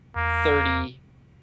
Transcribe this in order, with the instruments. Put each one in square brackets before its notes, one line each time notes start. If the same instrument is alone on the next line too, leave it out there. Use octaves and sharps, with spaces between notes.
[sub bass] E2 [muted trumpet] A#3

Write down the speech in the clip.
30